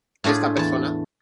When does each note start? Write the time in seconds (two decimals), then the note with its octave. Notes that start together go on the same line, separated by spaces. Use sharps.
0.24 A2 A3 D4 F4 G#4
0.56 E2 A5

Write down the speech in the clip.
esta persona